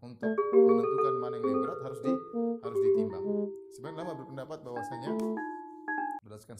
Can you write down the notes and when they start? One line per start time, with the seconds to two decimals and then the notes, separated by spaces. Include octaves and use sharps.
0.23 A3 D5
0.38 G#4
0.53 A#3 G4
0.69 G#4
0.83 A4
0.98 A4
1.44 C4 G#4
1.54 A4
1.64 B4
2.05 C4 A4
2.34 A#3
2.65 G#4
2.75 G4
2.85 G4
2.95 A3 F4
3.10 E4
3.25 G#3
3.86 E4
4.01 D#4
4.76 D4
4.92 E4
5.07 A3 F4
5.22 F4
5.37 D#4
5.88 D#4
5.98 D4